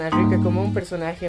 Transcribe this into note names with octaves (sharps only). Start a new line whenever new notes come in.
G#2 G3 A#3 D#4